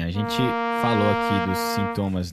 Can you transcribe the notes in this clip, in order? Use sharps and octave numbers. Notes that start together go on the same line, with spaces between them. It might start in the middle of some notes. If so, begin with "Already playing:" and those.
A#3
A#3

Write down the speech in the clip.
a gente falou aqui dos sintomas